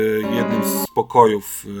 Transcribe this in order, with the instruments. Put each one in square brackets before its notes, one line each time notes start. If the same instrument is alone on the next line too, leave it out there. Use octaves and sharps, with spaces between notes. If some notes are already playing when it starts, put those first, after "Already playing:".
[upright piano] G3 [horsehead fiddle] C#4
[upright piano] G#3
[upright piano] G3 [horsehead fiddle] C#4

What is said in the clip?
jednym z pokojów,